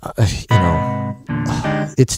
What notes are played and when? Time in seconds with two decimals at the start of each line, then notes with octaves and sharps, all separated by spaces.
0.51 G#2 C3 B4 D#5 F#5 B5
1.29 E2 A#2 D3
1.64 D3 G#3 D4 D#4 G4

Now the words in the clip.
uh, you know it's